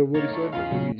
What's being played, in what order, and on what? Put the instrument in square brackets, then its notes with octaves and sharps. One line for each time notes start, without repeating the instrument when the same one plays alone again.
[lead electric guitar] A#3 [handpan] D#4 [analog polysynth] C#5 A6
[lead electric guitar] A3 D4
[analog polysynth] E2 F4 F5 [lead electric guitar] C#4 G#4
[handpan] A#2 C#3 F#3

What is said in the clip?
of what he said, like, because he,